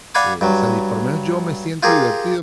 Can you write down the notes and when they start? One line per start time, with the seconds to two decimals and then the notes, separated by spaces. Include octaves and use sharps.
0.15 D5 F5 F#5 G#5 B5 D6
0.41 G2 F#3
1.83 F4 G4 G#4 A#4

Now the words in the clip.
Eh, o sea, por lo menos yo me siento divertido,